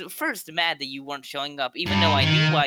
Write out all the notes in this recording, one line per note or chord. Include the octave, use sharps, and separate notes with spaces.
G2
D#3